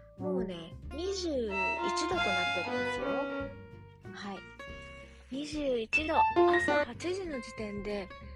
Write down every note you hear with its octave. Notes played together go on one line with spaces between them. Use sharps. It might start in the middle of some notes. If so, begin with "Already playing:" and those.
F#3
E5 A#5
F4
F5 G#5
B3 B4
C#4
E7
A5
F4
A#6
D4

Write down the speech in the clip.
もうね、21度となっておりますよ。はい。21度。朝8時の時点で